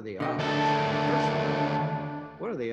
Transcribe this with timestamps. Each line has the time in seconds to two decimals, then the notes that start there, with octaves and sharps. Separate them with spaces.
0.20 B2 D3 D#5 G5
0.38 D#2 A3 D4 A4